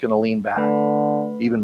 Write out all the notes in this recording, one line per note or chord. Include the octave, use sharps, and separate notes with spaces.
D3 A3 B4 B5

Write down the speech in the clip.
going to lean back even